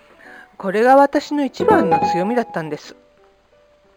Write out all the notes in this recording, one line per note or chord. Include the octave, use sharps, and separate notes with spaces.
B4
E4
B4
G#5
G#5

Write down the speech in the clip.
これが私の一番の強みだったんです。